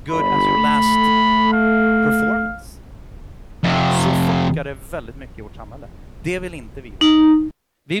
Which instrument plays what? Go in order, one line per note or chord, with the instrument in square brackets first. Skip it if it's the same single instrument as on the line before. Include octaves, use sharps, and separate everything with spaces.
[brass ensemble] G1 [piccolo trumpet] B5
[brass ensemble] A3
[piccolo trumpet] F5
[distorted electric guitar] F2 C3
[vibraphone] D#4